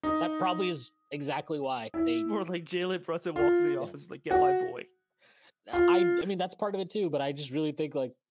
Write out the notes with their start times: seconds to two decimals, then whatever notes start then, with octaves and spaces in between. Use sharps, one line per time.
0.03 D#4
1.94 E4
3.36 F4
4.31 F#4
5.73 F4